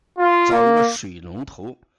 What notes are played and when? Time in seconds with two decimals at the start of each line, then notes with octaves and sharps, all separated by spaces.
0.18 F4
0.52 A#3